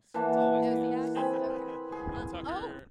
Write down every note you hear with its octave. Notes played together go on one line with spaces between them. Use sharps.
E3 A#3 F#5 A5
C4 G#4 B5
G#4